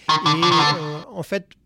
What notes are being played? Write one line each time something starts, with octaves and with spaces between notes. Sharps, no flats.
D#3
D3
D3
D#3
D3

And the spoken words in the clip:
Et euh, en fait,